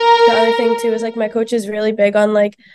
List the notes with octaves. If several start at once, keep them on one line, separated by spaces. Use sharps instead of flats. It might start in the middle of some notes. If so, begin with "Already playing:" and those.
Already playing: A#4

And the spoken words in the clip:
the other thing too is like my coach is really big on like